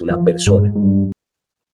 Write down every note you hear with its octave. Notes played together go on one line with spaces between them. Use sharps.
F3
G#2
G#2
G2